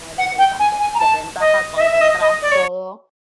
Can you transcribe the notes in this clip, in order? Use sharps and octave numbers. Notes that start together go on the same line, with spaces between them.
F#5
G5
G#5
G#5
A#5
A5
D#5
D#5
E5
E5
D#5
D#5
D5
C#5